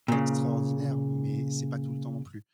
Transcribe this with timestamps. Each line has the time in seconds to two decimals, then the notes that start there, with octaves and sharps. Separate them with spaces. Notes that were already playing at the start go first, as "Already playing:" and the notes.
0.08 A#2 C#3